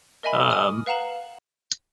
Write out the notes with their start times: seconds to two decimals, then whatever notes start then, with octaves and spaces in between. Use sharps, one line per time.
0.23 A#4 D#5 E5 G#5 B5
0.50 G#5 D#6 F6
0.86 B4 F5 F#5 A#5 E7 F#7